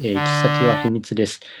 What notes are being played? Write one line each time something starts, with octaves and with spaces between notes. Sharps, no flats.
D3